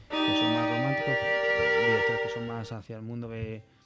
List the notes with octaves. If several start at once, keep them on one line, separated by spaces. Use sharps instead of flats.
D#4 G4 D5
A#4